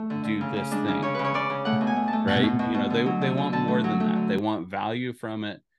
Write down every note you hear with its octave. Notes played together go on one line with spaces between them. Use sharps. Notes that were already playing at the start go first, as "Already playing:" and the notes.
Already playing: A3
D3
D3
C#3
C#3
G#3 D4
C#3
C#3 C#5
C#3 B4
C#5
C#3 D5
C#3
A3 F#5
B2
G#5
A3
A5
A3
B2 F#5
B2
B2
B2
D3
F#3
D3
D3
D3 A5
A3
F#3
A3
D3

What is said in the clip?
do this thing. right. you know, they, they want more than that. They want value from it.